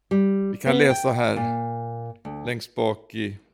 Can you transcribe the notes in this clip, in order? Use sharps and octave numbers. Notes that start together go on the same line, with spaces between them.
G3
B3
G5
A#2
D2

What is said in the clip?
Vi kan läsa här längst bak i